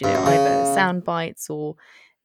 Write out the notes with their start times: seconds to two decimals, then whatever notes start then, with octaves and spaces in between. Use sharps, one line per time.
0.04 G2
0.15 F#2
0.26 C#3